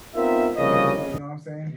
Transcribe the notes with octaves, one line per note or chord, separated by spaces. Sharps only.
B3 C4 D#4 F4 A#4 E5
C2 C#3 F3 A#3 C#5 D#5